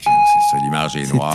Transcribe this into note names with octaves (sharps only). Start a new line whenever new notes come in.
G#5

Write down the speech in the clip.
C'est ça, l'image est C'est noire.